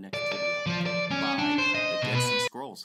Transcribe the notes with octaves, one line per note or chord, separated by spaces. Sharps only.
D5
D5
F3
D5
C#4
D4
C5
D#5
B2
B4